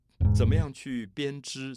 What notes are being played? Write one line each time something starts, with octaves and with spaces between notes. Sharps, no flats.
E1 G#2